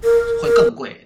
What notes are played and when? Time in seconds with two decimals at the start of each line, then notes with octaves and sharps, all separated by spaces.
0.04 A#4
0.45 A#4